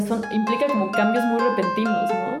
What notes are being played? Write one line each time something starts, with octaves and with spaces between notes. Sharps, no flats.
G#5
C5
C5
F5
G#5
C5
C5
F5
A4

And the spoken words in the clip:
son, implica como cambios muy repentinos, ¿no?